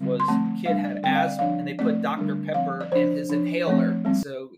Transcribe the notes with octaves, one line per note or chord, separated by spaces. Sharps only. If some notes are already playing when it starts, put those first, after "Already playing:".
Already playing: D3 G3 C4
C6
F3 A3 C4 A5
G3 D4 F5
D5
D3 G3 C4 G5
F5
D5
F3 D4 F5
F3 A3 C4 D5
D3 G3 D4
F3 C4 F5
D5
F3 D4 C5
F3 D4
F3 A3 C4
G3 C4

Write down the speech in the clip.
was a kid had asthma and they put Dr Pepper in his inhaler, and so